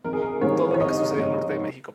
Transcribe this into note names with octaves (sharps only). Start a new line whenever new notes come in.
G#1 A#4
G#4
A#4
G#2 D#3 G3 C#5
C#5
G#1 D#5
G#2 D#3 G3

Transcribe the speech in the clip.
todo lo que sucedió al norte de México.